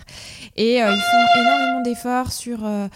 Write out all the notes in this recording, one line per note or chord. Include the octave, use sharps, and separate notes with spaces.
F5